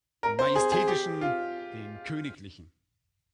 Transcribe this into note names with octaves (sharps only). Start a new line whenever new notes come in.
A#4
C5
G#4
G#4
G4
F4